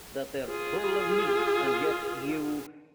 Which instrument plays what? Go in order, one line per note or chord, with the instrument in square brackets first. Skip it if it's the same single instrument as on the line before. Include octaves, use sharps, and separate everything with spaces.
[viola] F4 G#4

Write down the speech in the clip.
that they're full of me, and yet you